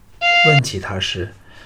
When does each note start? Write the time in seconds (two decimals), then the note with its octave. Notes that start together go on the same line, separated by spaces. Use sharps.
0.23 F5